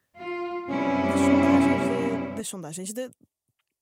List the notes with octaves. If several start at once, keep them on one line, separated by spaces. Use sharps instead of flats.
F4
F#2 C3 G3 B3 C#4 E4